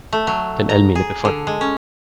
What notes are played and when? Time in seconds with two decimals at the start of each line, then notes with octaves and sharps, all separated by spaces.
0.13 A3
0.27 F#3
0.69 A#5
0.95 G#4
1.25 D3
1.47 G#3
1.61 C#4